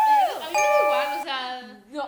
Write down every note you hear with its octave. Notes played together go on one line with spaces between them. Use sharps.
D5 G#5 D7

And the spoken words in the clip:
A mí me da igual, o sea, No.